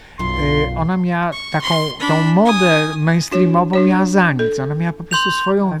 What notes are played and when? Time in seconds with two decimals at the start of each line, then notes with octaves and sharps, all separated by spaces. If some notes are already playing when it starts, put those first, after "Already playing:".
0.19 B1 F#2 F4 C6
1.32 C#6
1.62 C6
2.00 D4 B5
2.45 G#5 D#6
3.31 D4 F#4 C#5
3.73 D4 F#4 C#5
4.39 A4
5.11 C6 G6 F7